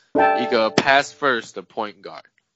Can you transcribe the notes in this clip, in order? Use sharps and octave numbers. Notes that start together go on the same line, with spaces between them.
D4 A4 E5 G5 A5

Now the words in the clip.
一个 pass first 的 point guard。